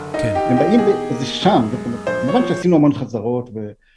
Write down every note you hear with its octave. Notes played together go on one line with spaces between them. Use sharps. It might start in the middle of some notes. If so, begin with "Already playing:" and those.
Already playing: F#1 D3
D2 D#4
G4
E3
G4
B2 G#4
A#3
F#2
G#3
A#1 C5
C#5
F3